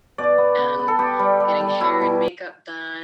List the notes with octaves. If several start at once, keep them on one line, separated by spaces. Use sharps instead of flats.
B2 D5
B3
B3
B3
A4
B3 G4
G3
G3
G3
B2 E4
B2